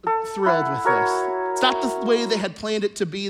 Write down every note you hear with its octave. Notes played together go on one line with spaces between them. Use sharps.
A4
E4 F#5
F#4 A#4 C#5